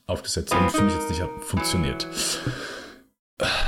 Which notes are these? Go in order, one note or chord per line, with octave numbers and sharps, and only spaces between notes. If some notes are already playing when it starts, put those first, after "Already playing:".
E3 B3 C4 F4 B4
D#4 A#4
E3 F#3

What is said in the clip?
aufgesetzt und für mich jetzt nicht funktioniert.